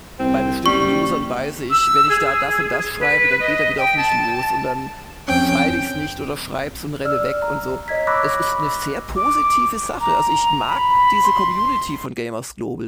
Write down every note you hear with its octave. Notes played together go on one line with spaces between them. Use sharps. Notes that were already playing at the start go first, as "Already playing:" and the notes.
C2 C4
F#1 G3 C#6
E6
G#4
B4
D#5
G5
A5
F2 C4 C#4 G5
D5 E6 F6
A#5
C#5 D#5 G#6 B6
B5 C#6 D6 E6 F#6 A#6
D6
A#5
B5
C6